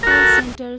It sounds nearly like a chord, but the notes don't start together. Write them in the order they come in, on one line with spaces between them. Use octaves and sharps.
A#4 F#4 A4